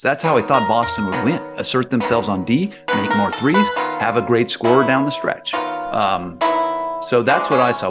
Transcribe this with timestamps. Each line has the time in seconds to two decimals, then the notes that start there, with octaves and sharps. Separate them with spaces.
0.24 D#3 F#3 B3
0.54 A#4
0.83 A#4
1.12 D#3 F#3 B3
2.00 D#3 F#3 B3
2.88 D#3 F#3 B3 B4
3.10 A#4
3.33 A4
3.54 B4
3.76 D#3 F#3 B3 F4
4.64 D#3 F#3 B3 E4
5.53 D#3 F#3 B3 F4
6.41 D#3 F#3 B3 E4
7.29 C3 E3 G#3 D4
7.52 C#4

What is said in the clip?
That's how I thought Boston would win: assert themselves on D, make more threes, have a great scorer down the stretch. Um, so that's what I saw.